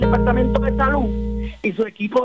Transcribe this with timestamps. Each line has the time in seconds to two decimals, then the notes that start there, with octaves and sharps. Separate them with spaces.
0.01 A#1 G#3 A#4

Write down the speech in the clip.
Departamento de Salud y su equipo